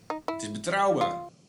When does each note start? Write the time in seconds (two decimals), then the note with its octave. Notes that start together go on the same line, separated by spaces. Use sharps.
0.10 D#4
0.28 E4
1.01 F4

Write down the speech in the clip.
Het is betrouwbaar,